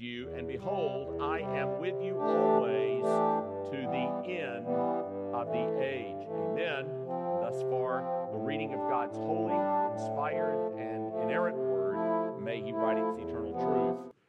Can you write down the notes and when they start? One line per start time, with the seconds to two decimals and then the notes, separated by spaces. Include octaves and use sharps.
0.15 E2
0.55 C3 G3
0.96 E2
1.36 C3 G3
1.77 C3
2.17 E3 A3 D4 G4
2.57 C3
2.98 E3 A3 D4 G4
3.39 G2
3.79 E3 G3 B3
4.19 G2
4.60 E3 G3 B3
5.00 G2
5.41 E3 A3
5.81 G2
6.22 E3 A3
6.62 C3
7.03 F3 C4
7.43 C3
7.84 F3 C4
8.25 A2
8.65 G3 D4
9.05 A2
9.46 G3 D4
9.86 A2
10.26 F3 A3
10.67 A2
11.07 F3 A3
11.49 C3
11.89 F3 A3 E4
12.29 C3
12.69 F3 A3 E4
13.10 E2
13.50 C3 F3 B3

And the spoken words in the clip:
you. And behold, I am with you always to the end of the age. Amen. And thus far, the reading of God's holy, inspired, and inerrant word, may He write its eternal truth